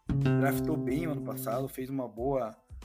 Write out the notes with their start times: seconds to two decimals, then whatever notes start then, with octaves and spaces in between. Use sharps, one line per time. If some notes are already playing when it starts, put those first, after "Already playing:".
0.09 C#3
0.25 C3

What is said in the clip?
draftou bem o ano passado, fez uma boa